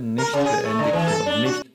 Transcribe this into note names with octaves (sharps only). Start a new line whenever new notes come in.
A#4
C#3
G#4
A3
D3
E3
A4
D4
F#4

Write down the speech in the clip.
nicht beendigten und nicht